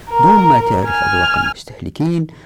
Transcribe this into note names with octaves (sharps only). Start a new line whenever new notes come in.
A#4
G#5 F6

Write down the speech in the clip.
دون ما تعرف أذواق المستهلكين